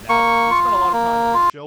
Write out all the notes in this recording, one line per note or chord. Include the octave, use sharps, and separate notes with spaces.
A#3 C#6
F4
A#3
F4